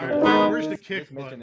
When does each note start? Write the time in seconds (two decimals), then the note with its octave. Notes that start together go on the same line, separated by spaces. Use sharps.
0.11 D4
0.22 G#2 D#3 G#3 B3 D#4